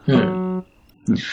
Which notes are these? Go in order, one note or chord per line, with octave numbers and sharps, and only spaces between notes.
F#3